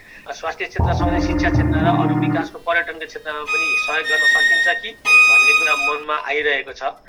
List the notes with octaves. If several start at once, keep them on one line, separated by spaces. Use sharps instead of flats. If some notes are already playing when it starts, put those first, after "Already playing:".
E2 B2
E1 C#2 F3 D4 D#4 F4
D#2 A2 C3
B2 D#3 G3
D#6
A#6
D#6